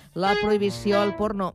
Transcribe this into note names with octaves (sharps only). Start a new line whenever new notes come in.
G#4
A#2
E4